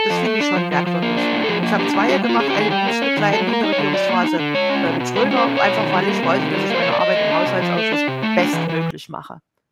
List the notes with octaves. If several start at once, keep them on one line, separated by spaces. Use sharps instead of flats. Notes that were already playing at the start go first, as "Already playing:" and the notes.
Already playing: A4
F3
A3
D4
F3
F3
F3
A#3
D4
A2
A4
F3 G#4
A#3
D4 G4
A2
G3 F#4
A#3
F4
C#4 G#4
G4
D#3
G#4
G3 G4
A#3
C#4
D#3
F#3 A4
A#3
A#4
D#4
C#5
D3
F#3 D5
A#3
D#4
D3
G#3 C#5
C#4
B2
B2
G#3 B4
C#4
C5
B2
C#5
B2
D#3
G3
A#3
C3
D#3
G3
A#3 C5
C3 C#5
D5
F3 D#5
A3
D4
C3
F3
A3
D4
C3
A3
D4
E3
E3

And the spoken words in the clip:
Das finde ich schon merkwürdig. Ich habe zwei gemacht, eine berufsbegleitend in der Regierungsphase äh, mit Schröder, einfach weil ich wollte, dass ich meine Arbeit im Haushaltsausschuss bestmöglich mache.